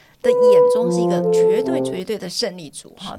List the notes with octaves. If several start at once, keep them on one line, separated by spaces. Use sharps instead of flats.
B4
F3
A4
C3